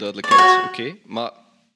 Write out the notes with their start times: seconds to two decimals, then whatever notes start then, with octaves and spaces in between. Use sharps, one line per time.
0.24 D5
0.31 C#5
0.38 F#4